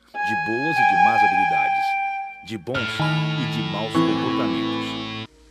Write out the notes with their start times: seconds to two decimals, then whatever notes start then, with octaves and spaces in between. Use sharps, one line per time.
0.16 G#5
0.76 G5
2.75 A2 F6
3.00 D#3 G#5 B5 F7
3.95 E3 C4 C#6